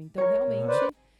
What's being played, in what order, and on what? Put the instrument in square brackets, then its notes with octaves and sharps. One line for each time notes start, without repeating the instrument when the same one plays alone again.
[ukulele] A#4 C#5
[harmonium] B4 C5 D5